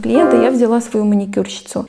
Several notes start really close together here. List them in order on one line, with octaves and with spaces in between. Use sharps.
G4 D#5 F4 C4